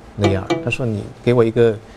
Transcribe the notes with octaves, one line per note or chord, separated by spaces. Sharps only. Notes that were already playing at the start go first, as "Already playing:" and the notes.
E3
E3